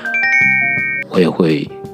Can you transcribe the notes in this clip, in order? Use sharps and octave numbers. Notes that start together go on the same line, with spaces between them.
G6
D7
A#6
C#7
D7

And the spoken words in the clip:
我也会